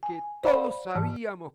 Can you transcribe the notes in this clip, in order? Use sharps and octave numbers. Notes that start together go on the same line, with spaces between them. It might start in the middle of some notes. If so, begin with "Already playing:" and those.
G#5
C5 D5 F5 F#5 B5
G#2 E3